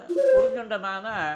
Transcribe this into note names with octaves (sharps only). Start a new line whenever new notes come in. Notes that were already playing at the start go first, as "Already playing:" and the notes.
F4
C#5
C5